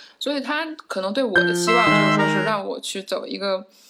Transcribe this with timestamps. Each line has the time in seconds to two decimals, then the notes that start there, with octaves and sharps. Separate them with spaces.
1.35 F3 G6
1.67 E5 C6 E6
1.87 D#3 G#3
2.19 A#4 A#5